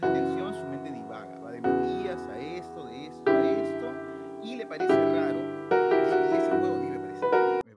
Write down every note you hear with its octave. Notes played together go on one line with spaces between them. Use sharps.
F#2 C#3 E3 F#4
E2 C#3 E3 F#4
F#2 D3 E4 G4
F#4
G2 D3 E4 G4
F#4 A#4
E4 G4
F#4
E4
G2 E3 F#4
B4
F#4 A#4